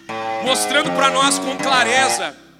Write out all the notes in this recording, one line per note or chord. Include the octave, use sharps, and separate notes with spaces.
A2
G#2
F2
F#2
G2
G#2
A2
A#2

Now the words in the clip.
mostrando para nós com clareza